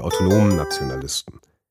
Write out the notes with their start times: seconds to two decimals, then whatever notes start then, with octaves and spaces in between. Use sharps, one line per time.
0.11 A4 B4
0.31 B4 C5
0.51 G4 B5
0.71 G5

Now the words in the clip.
autonomen Nationalisten,